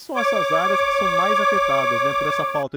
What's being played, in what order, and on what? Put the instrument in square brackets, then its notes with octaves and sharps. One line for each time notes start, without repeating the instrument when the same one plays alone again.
[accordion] C#5 D6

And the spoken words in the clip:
são essas áreas que são mais afetadas né, por essa falta